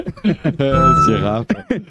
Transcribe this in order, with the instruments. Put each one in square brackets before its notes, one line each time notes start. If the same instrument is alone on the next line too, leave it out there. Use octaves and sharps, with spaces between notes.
[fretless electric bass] F1 E3 [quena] E6
[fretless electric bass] D2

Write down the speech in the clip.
Esse Rafa.